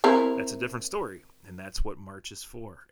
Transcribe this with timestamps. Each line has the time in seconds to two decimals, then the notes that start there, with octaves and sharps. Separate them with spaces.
0.04 C4 E4 A#4